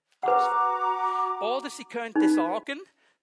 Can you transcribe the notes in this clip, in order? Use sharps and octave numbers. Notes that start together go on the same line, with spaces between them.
F#4 B4 F#5 A#5 D6
D#4 B4